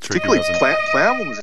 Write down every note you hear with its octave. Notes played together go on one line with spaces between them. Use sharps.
D#5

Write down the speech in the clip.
tricky, Particularly, plow, plowman was a